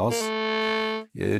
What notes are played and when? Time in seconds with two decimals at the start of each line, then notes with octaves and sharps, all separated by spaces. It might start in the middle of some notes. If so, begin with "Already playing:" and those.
0.10 A#3
0.21 A3